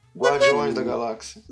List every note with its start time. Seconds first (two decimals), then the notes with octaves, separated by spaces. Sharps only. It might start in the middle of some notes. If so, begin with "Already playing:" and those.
0.23 B4
0.40 C#5